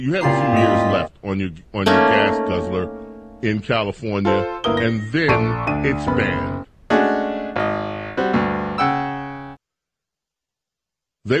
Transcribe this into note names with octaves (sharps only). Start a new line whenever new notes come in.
A#2 C#3 C4 E4 F4 G4 A#5 C7
G#2 A3 D#5 B6
A3 A#3 C#4 D#4
F4 A4 C5
G1 A#3 E4 A#4 D#6 G7
A#6
A#1 A4 D5 C#6 D7 D#7
D2 D4 D#7
F#1 B3 B5
G#3 A3 C#4 D4 F#4 G#4
G#1 D#5
G3 C4 F#4
D2 G2
C#3 F#5 G5 E6